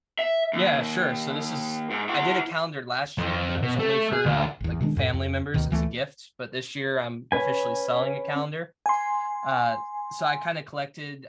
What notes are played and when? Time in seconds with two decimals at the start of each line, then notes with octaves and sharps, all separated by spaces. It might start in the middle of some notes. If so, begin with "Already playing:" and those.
0.19 E5
0.53 D#2
1.90 G#2
2.09 E4 F#5
3.18 F2
3.62 B2
3.79 A3
4.13 G#4
4.26 D2
4.60 G#1 E2
4.81 B2 D#3 G#3 D4
4.97 F2 A2
5.14 F2
5.54 D2 B2 D#3
5.71 D2 E3 A3
7.32 C#4 B4 G#5
8.86 G#5 C6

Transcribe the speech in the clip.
Yeah, sure. So this is I did a calendar last year, but it was only for uh, like family members as a gift. But this year, I'm officially selling a calendar. Uh, so I kind of collected.